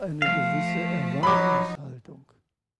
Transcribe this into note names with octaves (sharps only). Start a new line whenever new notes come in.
F3 A3 F5
F3 F#3 D#4 B5 D6